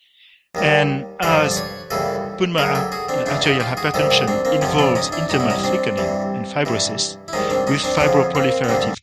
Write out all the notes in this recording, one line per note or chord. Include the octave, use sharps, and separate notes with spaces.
D#2 D#3 G3
G2 D3 F3 C5 D5
D5
B4 C#5
D#2 C#3 E3 G3 A4 B4
D2 C#3 F#3 G#4 A#4
G4 A4
F#4 G#4
C4 D4
E2 C#3 E3 D4 E4
D#4 F4
F4 G4
F#4 G#4
F2 C3 D#3 G3 G4 A4
F#4 G#4
C4 D4
A#3 C4
F2 C3 F3 B3 C#4
C4 D4
C#4 D#4
D4 E4
C2 B2 G3 D#4
E4
C#4 D#4
C4 D4
G2 E3 G3
G2 E3 G3
E4
G#2 D#3 G3 C#4 D#4
C4 D4
C#4 D#4
C4 D4
C4
F2 C#3 F3 B3 C#4
A#3 C4
B3
G2 D3 G3 A#3 C4